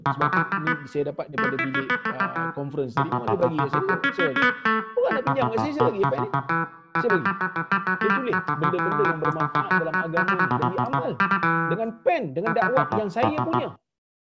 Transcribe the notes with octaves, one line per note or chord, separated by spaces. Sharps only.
C#3
D3
F#3
E3
G3
B3
A3
B3
E4
C#4
B3
A3
G3
E3
C#3
B2
A2
B2
C#3
D3
F#3
C#4
C#4
C#4
B3
A3
A3
C#3
B2
A2
B2
C#3
B2
C#3
E3
E3
F#3
G3
F#3
E3
G3
F#3
A3
G3
F#3
D3
D3
E3
D3
E3
D3
D3
D3
F#3
F#3
F#3
G3
F#3
B2
B2
B2
C#3
G3
G3
E3
E3
F#3
D3
A2
A2
B2
B2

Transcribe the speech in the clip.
Sebab ini saya dapat daripada bilik uh, conference tadi. Memang dia bagi kat saya, saya balik. Orang nak pinjam kat saya, saya bagi pen ni. Saya bagi. Dia tulis benda-benda yang bermanfaat dalam agama ni. Dan dia amal. Dengan pen, dengan dakwat yang saya punya.